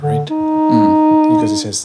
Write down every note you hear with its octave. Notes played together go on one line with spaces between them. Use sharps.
D3
D#4